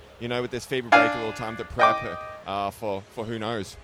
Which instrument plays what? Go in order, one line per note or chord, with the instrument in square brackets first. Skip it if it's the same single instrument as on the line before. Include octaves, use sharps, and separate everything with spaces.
[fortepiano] D4 F5 G#5
D#5 G5 D6